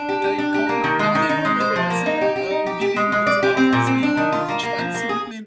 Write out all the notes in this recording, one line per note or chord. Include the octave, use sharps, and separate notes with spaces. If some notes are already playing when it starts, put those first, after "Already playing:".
Already playing: D4
G4
G4
D4
G4
A#3
D#3
G#3
D#3
D#4
G#3
C5
F3
A#3
D#4
G4
G4
D#4
G4
G4
G#3
G#3
D5
G4
C4
A#2
C4
D4
D#3
F4
A#3
A#3
F3
A#3
G#4